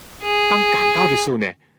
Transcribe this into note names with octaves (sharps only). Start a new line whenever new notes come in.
G#4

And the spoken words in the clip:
当赶到的时候呢？